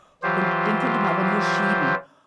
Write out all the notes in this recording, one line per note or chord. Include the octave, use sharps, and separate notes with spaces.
E3 F#3 F4 G4 C5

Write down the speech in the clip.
Und den konnte man aber nur schieben.